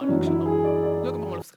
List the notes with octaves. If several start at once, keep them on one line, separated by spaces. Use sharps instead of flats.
C#4
F#2 E3 D4
E4
G#4
D5
D5